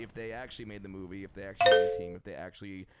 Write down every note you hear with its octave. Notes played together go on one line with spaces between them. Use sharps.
F5
C5
A4